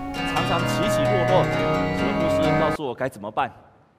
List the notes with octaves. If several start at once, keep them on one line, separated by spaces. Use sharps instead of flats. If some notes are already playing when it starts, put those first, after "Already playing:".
Already playing: C#4 F#4
F3 B3 F4
B2 F4
G#3 D#4
B2
F#3 B3
D#3 F#4
G#4
F#3 A#3 C#4 F4
A#4
F#2 B4
C#3 F3 G#3 C#4
F#2
D#3 G#3 B3 D#4